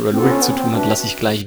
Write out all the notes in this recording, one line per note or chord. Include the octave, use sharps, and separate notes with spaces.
C4 D4 F4 A4
B3
C#4
B3
C#4
C4
D4 F#4 B4 E5